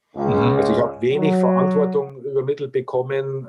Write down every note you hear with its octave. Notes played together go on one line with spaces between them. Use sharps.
C#2
F#3